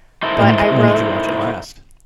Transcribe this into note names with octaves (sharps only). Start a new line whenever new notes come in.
D#4 E4 A4 A#4 C5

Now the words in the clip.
but when, I when wrote did you watch it last?